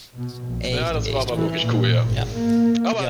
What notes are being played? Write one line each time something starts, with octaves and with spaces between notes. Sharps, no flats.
B2
A#1
A1
E3
A#2
G#1
A#3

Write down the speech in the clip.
Das war echt, ja, das war mal cool. wirklich cool, ja. ja. Aber ja.